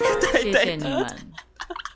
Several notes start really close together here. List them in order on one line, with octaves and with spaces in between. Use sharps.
A#4 C5 G#4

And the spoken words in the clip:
谢谢你们，